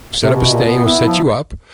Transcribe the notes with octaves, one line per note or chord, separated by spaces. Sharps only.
C3
B2
A#2
B3
E4
F3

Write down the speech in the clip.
set up a stand, we'll set you up,